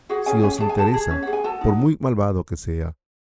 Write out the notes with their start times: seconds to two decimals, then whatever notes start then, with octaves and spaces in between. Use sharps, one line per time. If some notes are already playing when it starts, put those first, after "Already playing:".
0.09 F#4 G#4 F#5
0.26 C#4 G#4 G#5
0.43 C#4 G#4 G#5
0.60 G#4 A5
0.69 G#5
0.77 G#4 A4 A5
0.94 G#4
1.11 C#4
1.23 G#4 F#5
1.33 G#5
1.44 F#4 A4 A5
1.61 D#4